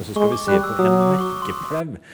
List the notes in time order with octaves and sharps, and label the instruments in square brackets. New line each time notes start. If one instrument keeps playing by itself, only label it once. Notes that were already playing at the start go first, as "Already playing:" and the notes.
[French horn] G#3 [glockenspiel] C#6
[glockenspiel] D6
[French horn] G3 [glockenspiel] F#6
[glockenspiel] E6
[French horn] F#3 [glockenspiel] D#6
[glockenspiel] D6
C#6
C6